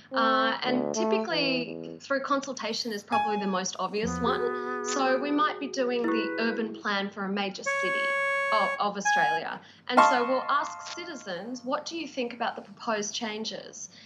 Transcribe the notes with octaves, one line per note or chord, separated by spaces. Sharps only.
C4
D2
A3
E3
E2
G#5
E2 F3 B3
F#4 G#4
E4 G4 B4
C#5
G#5
D#5 F5 A5 C6 C#6